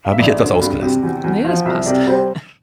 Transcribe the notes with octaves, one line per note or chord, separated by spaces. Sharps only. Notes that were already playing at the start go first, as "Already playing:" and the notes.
F5
E5
A1 D5
D3
G2
C3
E2
E2
F3 F5
C2 E5
C3 D5
G3 C5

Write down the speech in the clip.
Habe ich etwas ausgelassen? Nee, das passt.